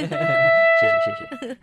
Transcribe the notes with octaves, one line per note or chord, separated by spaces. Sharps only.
E5